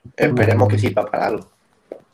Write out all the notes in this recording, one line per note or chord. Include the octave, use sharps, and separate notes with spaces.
D3
B2
G#2